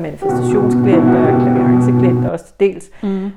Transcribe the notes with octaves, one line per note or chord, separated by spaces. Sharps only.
G4
B2 F#4
B2
B2
F#4
B2 E4
F#4
B2
G4
B2
B2
B2
B2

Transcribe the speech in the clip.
manifestationsklienter, klavianceklienter også til dels, Mm.